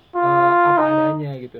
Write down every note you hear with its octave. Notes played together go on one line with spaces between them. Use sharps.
F4
D#4